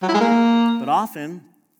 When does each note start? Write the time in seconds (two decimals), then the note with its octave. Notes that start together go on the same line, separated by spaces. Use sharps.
0.02 F#3
0.08 E4
0.14 G#3
0.21 A#3